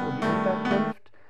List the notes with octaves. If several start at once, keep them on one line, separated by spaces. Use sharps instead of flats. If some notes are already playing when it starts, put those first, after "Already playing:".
Already playing: G2 D#3 B3
G2 D#3 A3
B3
D#3 A3